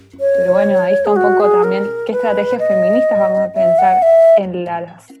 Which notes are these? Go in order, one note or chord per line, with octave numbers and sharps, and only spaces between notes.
C#5
G#4
F#4
G#4
A#4
B4
D#5
E5
F#5
E5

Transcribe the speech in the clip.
pero bueno, ahí está un poco también qué estrategias feministas vamos a pensar en las